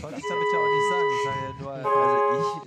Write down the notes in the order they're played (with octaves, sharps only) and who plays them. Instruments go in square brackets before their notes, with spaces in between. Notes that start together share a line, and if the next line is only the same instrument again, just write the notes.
[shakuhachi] G#4 [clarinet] B5
[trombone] G#4 [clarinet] C#5 [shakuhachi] C6